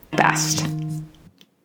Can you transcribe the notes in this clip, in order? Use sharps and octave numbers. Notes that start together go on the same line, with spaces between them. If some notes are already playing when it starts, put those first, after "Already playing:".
D#3 F4